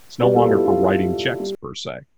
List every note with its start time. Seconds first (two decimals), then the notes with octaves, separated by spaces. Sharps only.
0.20 B2 G3 B4 D5
0.35 F4 A4
0.49 E4 G4
0.65 F4
1.40 G3